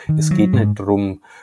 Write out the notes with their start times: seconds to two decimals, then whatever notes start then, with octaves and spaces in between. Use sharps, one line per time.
0.09 D#3
0.31 F#3
0.53 G#2